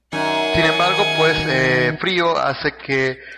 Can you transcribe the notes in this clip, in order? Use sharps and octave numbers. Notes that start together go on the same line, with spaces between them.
F#2 D#3 F#5 G#5